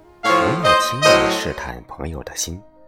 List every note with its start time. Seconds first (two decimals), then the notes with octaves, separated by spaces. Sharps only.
0.24 A2 F3 C#5 F5
0.64 C5 D#5
1.03 A2 F#3 C5 D#5